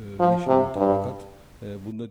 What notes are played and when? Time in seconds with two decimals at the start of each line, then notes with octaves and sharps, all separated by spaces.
0.20 F3
0.48 C3
0.76 G2